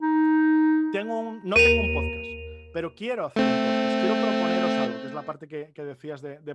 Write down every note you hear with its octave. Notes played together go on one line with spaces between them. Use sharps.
D#4
D#2 A#4 D#7 F7
A3 C4